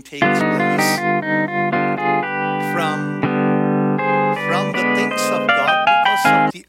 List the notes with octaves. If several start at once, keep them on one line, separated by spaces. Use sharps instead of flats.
D3 G3 B3 F4
D#4
F4
D#4 G4
F4
D#4
F4
D3 G3 B3 F4
F4 G#4
G4 B4
D3 G3 B3
G#4 C5
B4 D5
D3 G#3 B3 B4 D5
C5 D#5
D5 F5
D#5 G5
F5 G#5
G5 B5
D#3 G#3 C4 F5 G#5